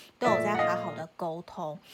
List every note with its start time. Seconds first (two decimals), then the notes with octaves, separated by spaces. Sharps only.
0.24 A#2 F3 A3 D5 E5
0.54 F#5
0.59 D#5 F5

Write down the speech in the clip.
都有在好好的沟通，